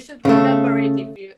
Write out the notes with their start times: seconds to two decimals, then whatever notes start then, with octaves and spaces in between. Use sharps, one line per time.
0.25 C#3 A3